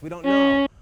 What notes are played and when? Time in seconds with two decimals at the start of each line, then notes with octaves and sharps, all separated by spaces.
0.25 C#4